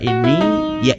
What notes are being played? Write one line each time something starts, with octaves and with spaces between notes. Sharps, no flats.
F#4
E4
D#4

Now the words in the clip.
ini ya